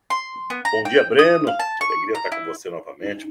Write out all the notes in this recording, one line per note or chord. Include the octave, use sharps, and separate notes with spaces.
C6
B3
A#5
G5
D#6
F5
A5
C#6
A#5
E4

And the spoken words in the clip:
Bom dia, Breno. Que alegria estar com você novamente.